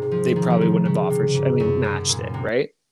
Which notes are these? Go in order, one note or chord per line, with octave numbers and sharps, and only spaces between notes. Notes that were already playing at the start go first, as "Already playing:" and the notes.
Already playing: G#2 C3
F3
D#3
F3
D#3
C#3
C3
G#2
F#2
F#2
A#2
C3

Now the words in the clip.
they probably wouldn't have offered, I mean, matched it, right?